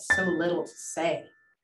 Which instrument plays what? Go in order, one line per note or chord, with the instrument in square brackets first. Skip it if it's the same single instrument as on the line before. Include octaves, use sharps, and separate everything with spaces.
[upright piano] A6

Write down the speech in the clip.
so little to say